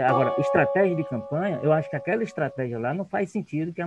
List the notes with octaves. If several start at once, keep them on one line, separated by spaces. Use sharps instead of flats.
C#5 D5 F#5 G#5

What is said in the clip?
Agora, estratégia de campanha, eu acho que aquela estratégia lá não faz sentido que a